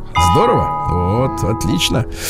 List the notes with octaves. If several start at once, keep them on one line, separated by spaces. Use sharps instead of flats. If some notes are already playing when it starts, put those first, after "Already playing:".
G#5 B5 D#6 C7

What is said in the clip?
Здорово. Вот, отлично.